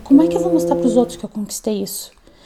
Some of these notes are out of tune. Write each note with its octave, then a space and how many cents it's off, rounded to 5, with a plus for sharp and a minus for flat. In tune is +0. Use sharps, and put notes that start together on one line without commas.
F3 -30